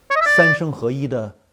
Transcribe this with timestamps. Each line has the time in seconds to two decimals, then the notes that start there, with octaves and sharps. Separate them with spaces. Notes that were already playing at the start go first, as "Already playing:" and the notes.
0.10 C#5
0.16 D#5
0.21 E5
0.26 D5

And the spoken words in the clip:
三生合一的